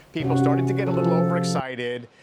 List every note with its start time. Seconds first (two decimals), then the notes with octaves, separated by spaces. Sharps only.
0.20 C3 C#4 F#4
0.86 F3 A4